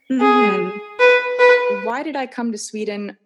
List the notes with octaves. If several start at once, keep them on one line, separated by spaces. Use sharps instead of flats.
G#4
B4
B4